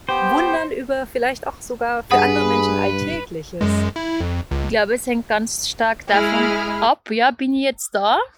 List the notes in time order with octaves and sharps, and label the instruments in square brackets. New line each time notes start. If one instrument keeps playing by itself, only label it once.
[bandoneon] B3 G4 G5 [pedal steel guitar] C5
[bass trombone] G2 [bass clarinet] G#4 [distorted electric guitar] B4 [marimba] F#5 D#6
[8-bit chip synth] F#2 G#3
E4
F2
C#2
[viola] G#3 E4 [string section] G#4 B5 F6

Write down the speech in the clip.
Wundern über vielleicht auch sogar für andere Menschen Alltägliches. Ich glaube, es hängt ganz stark davon ab, ja, bin ich jetzt da?